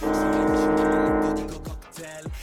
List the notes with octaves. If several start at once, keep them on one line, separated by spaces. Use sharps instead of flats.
F#2 A#2 D3 G#3 C4 D#4